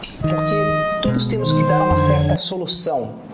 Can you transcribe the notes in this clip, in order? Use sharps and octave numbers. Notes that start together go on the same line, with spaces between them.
D#3 D#5
B2 G#3
D#3 C5
F2 D3 G#6